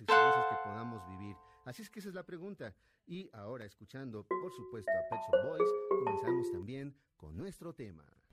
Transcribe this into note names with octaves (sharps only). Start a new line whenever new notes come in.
A4 C5 F5 F#5
F#4
E5
A5
C5
G#4
G4
A5
F4